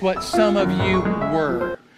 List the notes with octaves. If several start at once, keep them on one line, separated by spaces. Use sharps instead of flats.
E6
F4
F#2
A#1
C#6
G#3
E5
F3
C5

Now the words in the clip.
what some of you were